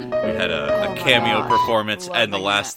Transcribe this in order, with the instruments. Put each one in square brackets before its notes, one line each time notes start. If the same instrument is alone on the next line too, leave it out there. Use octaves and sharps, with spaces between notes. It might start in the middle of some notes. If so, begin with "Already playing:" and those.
Already playing: [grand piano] B2
D#5
A3 C#5
B2 D#5
B2 G#5
B5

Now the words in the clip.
we had a, Oh a cameo gosh, performance in the last it.